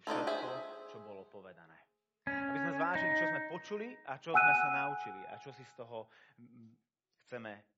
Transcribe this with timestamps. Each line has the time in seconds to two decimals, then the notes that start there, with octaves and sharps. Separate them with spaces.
0.07 D4 D#4 F4 A4
0.27 G#4 C5 E5
2.27 C#4
2.95 D#4
4.34 F#5 G#5 E6 F#6 D#7